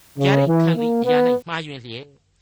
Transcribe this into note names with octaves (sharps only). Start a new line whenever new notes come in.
C#3
E3
A#3
B3